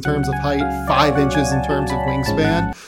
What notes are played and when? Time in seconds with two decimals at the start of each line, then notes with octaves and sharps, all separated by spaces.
0.05 C#2 C#3 F#3 F#5
0.23 F#5
0.33 G#5
0.60 C#2 C#3 F#3 F5
0.87 D5
0.95 C#5
1.02 D5
1.15 C#2 C#3 F#3 F#5
1.35 G#5
1.52 A5
1.71 C#2 C#3 F#3 A5
1.90 B5
2.08 B5
2.26 A1 G#2 F3 G#3 C#4 A5
2.45 F#5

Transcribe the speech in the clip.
terms of height, five inches in terms of wingspan,